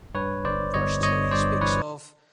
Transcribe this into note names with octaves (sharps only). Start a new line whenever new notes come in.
G2 B4 C#5
G1 C5 D5
G1 C#5 D#5
G1 C#5 D#5
G2 C5 D5
E3 B4 C#5